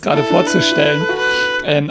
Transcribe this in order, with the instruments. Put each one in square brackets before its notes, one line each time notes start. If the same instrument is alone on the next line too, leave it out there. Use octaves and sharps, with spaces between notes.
[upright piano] E4 [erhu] A4
[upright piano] D4
[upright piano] E4 [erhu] B4
[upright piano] E4
F#4
A4
A4
F#4
[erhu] B4